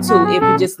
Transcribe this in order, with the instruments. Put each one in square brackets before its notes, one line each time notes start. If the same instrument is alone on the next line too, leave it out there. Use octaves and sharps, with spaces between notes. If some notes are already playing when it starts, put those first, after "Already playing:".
Already playing: [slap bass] G#2 F#3 B3
[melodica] F#4
G#4
[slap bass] B2 F#3 C#4 [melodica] A4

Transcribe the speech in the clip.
too if you just